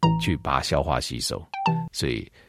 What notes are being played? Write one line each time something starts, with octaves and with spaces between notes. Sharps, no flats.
A1 A2 E3 A#5
G5
C3 E3 A5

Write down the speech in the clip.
去把它消化吸收。所以，